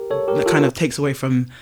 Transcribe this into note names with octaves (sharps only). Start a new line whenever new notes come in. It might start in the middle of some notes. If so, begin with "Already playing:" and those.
Already playing: G4 A#4
A4 C#5
G4 A#4
F4 A4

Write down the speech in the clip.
that kind of takes away from